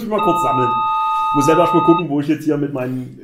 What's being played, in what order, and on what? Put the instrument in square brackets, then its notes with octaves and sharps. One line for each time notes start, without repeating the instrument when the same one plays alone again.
[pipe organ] A5 D#6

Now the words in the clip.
mich mal kurz sammeln. Muss selber erst mal gucken, wo ich jetzt hier mit meinen